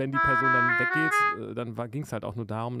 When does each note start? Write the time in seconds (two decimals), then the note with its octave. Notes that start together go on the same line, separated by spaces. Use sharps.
0.15 E4
0.42 E4
0.70 F4
0.90 F#4
1.11 G#4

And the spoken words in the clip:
wenn die Person dann weggeht, äh, dann ging es halt auch nur darum,